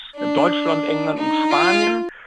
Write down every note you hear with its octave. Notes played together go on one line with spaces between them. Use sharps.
D4
D#4
F4